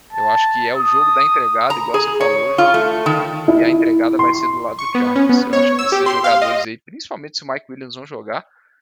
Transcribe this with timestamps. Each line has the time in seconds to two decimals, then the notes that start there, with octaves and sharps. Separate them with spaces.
0.13 A5
0.77 D#6
1.70 A#5
1.94 G#4
2.20 C#5
2.58 F4
2.74 A3
3.06 D#3
3.48 E4
4.19 C6
4.79 C#6
4.95 B3
5.16 C#4
5.29 B3
5.53 C#5
5.79 E6
5.92 G4
6.06 C6
6.24 F5
6.42 D#5